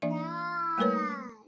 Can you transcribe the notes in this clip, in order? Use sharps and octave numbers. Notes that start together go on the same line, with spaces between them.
E3 A#3 D4 D5 E5
G3 A3 A#3 A#4 B4 C#5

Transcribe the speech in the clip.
Dad.